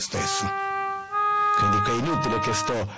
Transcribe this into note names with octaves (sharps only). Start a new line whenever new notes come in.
G4
G#4
D#4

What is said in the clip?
stesso. Quindi è inutile che sto